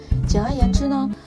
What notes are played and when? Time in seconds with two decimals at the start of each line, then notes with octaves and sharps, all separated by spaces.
0.11 C3
0.23 C#3
0.30 E3
0.37 C#3
0.49 E3
0.62 G3
0.75 G#3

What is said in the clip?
简而言之呢，